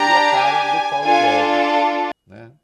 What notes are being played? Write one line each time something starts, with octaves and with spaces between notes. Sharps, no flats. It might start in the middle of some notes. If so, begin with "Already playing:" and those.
Already playing: D4 G4 A#5
G#5
D4 F4 A4 G#5